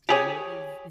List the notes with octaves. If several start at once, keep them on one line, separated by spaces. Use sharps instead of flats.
G4 G#4 C#5